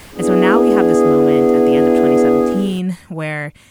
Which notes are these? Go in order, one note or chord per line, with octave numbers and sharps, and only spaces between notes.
B3 D4 E4 G#4